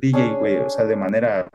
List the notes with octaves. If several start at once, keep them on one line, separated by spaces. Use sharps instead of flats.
C#4 D4 G#4 G#5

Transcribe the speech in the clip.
DJ, güey, o sea, de manera